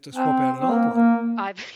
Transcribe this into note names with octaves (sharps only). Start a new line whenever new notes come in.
C4
C4
A#3
A#3